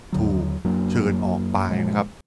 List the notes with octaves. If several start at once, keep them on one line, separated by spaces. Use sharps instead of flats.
D#2 D3 F#3
F#2 F#3 A#3 D4
A#2 F3 G#3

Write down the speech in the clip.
ถูกเชิญออกไปนะครับ